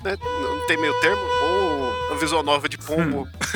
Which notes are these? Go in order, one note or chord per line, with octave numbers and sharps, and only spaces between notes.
B4
B4
B4
B4